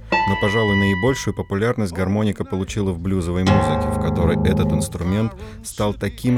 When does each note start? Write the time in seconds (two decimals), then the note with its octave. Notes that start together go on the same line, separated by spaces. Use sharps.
0.12 A5 B5
3.46 D#2 G#2